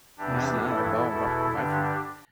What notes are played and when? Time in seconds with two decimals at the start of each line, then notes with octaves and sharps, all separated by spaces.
0.18 E2 E3 D4 G4
0.63 G2 E3 E4 A4
1.09 E2 B2 E4 A4
1.54 G2 D3 D4 G4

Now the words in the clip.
Não é, sei. não, é bom. Vai, vai fundo.